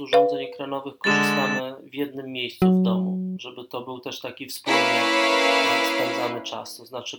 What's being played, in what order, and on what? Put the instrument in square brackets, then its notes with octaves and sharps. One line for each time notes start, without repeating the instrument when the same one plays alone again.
[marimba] B4 F5
[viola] D3 G#3 [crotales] A6 E7
[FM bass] F#3
[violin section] A#3 C#4 E4 B4 C#5 F5